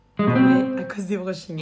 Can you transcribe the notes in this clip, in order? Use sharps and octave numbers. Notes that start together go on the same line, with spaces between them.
G#3
B2
C4